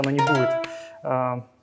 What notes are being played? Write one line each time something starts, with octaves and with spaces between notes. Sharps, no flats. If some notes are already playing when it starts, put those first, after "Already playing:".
A#4
F5
E4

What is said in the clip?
оно не будет, э,